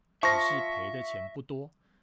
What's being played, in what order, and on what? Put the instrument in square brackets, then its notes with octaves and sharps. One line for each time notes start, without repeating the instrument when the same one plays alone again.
[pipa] F3 [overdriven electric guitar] E5 [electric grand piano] C#6 A#6